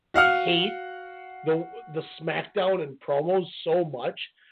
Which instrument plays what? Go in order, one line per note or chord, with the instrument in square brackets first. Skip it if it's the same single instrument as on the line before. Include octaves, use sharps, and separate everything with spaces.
[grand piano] F#4 F5 F#5 F6